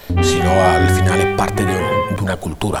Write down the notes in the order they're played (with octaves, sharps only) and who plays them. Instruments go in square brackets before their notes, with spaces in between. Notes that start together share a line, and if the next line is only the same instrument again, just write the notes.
[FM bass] F2
[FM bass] E2 [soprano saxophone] G4
[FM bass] F2
[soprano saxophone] F#4
[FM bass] E2
F#2
G2
[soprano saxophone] G4
[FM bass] G#2
[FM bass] A2 [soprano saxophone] F#4
[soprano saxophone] G#4
C5
C5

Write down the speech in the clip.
sino al final es parte de, una cultura.